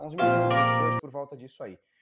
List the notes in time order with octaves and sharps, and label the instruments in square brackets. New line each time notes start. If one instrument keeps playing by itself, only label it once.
[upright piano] A#2 F3 C4 G4 [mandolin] C5 F5
[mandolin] A#4 D5